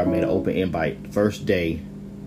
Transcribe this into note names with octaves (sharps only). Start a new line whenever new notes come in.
C#4 E4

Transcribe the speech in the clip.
I made an open invite first day